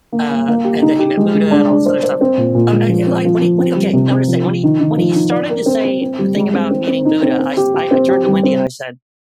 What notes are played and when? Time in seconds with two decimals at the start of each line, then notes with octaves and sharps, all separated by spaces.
0.12 A#3
0.31 A#3
0.48 A#3
0.65 G4
0.82 D#4
0.99 G4
1.17 G#3
1.35 G#3
1.51 D4
1.69 D4
1.86 C5
2.03 C5
2.21 C4
2.37 A#2
2.55 A#2
2.72 G#3
2.89 F3
3.07 C4
3.25 F3
3.42 F3
3.59 C4
3.76 G3
3.94 C3
4.10 C4
4.28 F3
4.45 F3
4.63 D#3
4.80 D#3
4.97 F3
5.15 D#4
5.32 D5
5.49 A#4
5.66 C4
5.84 C4
6.01 C4
6.19 G3
6.36 G#3
6.54 C4
6.71 C4
6.87 C4
7.05 D#4
7.22 C4
7.39 C4
7.57 G4
7.74 G4
7.91 C4
8.08 G4
8.26 G3
8.43 C4